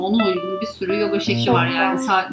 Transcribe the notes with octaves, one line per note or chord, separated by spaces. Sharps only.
E5
D5
E4
A#2
B2
C4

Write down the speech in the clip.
ona uygun bir sürü yoga şekli Çok var yani. var. Sa-